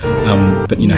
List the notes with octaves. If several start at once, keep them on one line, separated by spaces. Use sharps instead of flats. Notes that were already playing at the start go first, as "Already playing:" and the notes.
F1 D#2 D#3 G3 A#3 A#4
A4
G4
G4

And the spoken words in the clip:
um, but you know Yeah.